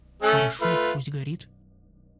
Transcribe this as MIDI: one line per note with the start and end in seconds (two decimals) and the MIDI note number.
0.22 0.46 57
0.22 0.46 61
0.22 0.46 69
0.61 0.92 57
0.61 0.92 65
0.61 0.92 71